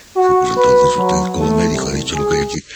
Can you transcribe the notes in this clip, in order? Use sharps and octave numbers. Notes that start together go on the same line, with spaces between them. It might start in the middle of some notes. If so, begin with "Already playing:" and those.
F#4
B4
F#3
A3
C2
G#4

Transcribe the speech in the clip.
Pues entonces usted como médico ha dicho lo que hay,